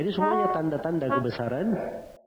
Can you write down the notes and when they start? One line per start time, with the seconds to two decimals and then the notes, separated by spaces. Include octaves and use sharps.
0.20 D#4
0.31 F#4
1.10 C#4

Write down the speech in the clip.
ini semuanya tanda-tanda kebesaran